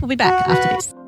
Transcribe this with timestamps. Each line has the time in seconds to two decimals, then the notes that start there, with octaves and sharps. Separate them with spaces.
0.24 F#4
0.49 F#4 B4